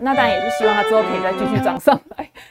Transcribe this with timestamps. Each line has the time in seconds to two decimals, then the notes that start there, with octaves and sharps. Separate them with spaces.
0.12 D5 F#5
0.60 A4
0.97 F#3 E5
1.36 C4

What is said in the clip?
那当然也是希望它之后可以再继续涨上来。